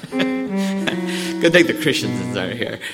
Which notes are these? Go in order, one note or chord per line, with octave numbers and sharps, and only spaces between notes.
C4 G#4
G3 G4
E4
F#3 F4
E4
D#4
B2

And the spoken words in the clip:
good thing the Christians are here.